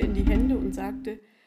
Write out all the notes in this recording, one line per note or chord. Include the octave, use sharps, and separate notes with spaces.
C4
D#4
C#4
D4
C4